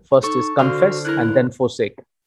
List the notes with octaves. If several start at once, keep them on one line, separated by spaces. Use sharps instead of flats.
D#4 A4 C#6
D3 F#4 C5 F5
E4 A#4 F#6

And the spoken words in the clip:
First is confess and then forsake.